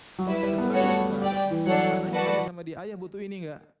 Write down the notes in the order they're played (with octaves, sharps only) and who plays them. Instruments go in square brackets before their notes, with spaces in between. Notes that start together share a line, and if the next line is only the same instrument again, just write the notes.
[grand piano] F#3
[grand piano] G3 [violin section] E4 B4 E5
[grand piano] G3
B3
A3
[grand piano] G3 [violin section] F#4 A4 C#5 F#5
[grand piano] A3
[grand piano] G3 [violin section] G4 D5 G5
[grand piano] E3
[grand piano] F#3 [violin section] D4 A4 C#5 F#5
[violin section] F#4 B4 D5 F#5 A5